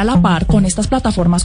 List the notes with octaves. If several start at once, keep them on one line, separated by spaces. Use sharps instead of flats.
F3
D#3
F3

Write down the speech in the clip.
a la par con estas plataformas